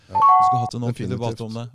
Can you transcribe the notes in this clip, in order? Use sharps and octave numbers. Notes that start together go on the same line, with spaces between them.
A5
C#6
F#5